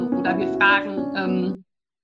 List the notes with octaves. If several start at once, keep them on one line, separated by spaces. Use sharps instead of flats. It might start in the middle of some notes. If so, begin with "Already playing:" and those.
Already playing: A#3 B3
C#4
E4
F#4
F#4
D4
C#4
B3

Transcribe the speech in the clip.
Oder wir fragen, ähm,